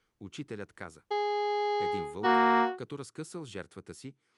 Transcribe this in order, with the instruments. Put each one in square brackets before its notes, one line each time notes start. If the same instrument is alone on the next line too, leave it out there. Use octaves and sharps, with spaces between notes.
[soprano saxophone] G#4
[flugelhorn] A#3 [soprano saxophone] F#4